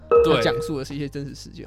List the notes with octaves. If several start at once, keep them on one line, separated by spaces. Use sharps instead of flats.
A#4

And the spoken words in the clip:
对，讲述的是一些真实事件。